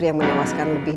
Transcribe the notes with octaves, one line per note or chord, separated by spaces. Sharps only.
F2 C#3 F#3 B3 D#4